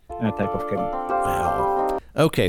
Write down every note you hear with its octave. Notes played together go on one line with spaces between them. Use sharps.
F4 A4
D4
A4 D5 F5
D4
A4 D5 F5
C4
G4 C5 F5
C4
G4 C5 F5
G3
C4 D#4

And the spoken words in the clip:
uh, type of canyon. Wow. Okay,